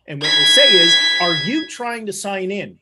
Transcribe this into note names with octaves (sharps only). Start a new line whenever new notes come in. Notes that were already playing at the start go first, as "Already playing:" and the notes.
G#6 B6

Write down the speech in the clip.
And what we'll say is, Are you trying to sign in?